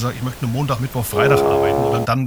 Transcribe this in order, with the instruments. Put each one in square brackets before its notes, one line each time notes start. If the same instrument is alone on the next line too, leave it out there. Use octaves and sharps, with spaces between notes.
[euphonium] C#2 [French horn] G#4